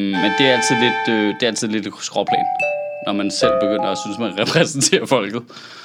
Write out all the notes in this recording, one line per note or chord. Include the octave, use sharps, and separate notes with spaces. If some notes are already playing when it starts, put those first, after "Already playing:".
A4 G5
F#5 G5
D5 E7
C5 E5 D#6
G#5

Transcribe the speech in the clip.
men det er altid lidt, øh, det er altid lidt skråplan, når man selv begynder at synes, man repræsenterer folket.